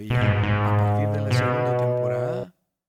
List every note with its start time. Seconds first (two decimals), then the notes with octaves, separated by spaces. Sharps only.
0.10 B2
0.21 G#2
0.43 G#2
1.31 B2